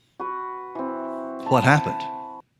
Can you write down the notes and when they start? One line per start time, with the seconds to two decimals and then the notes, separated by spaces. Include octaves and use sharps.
0.19 F#4 B4
0.75 E3 C4
1.46 A5 B5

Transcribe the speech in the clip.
What happened?